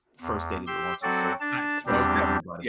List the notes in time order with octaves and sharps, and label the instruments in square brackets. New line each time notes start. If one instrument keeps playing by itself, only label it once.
[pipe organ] E2
G4 C6 E6
F#3 C4 F#4 A4 D5
D4 A5
E2 G3 C4 D4 G4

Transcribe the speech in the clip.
first day that it launches. So nice. Well, again, everybody.